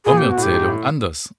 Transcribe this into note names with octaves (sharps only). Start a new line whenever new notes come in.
A#2 G#4
B2 G4
F#4
A2
G4
G#2
A2